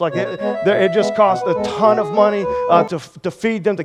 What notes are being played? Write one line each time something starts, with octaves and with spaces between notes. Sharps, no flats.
B2 C#5
C#5
G#3 B3 C#5
E5
B2 E5
G#3 B3
B2 F#5
B4
G#3 B3 A4
G#4
B2 F#4
G#4
G#3 B3 A4
C#5
D2 B4
D3 G#3 B3 A4